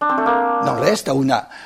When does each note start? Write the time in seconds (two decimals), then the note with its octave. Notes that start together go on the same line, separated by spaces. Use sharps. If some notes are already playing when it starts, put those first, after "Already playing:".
0.01 D4
0.09 C4
0.18 A3
0.26 A#3